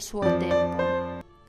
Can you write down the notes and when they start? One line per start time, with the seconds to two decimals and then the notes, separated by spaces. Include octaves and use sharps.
0.22 F2 F3 D5
0.51 D5
0.79 C5